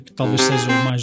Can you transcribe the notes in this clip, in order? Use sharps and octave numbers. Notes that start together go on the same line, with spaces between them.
G#2
C3
G#4
C4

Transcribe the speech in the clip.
que talvez seja o mais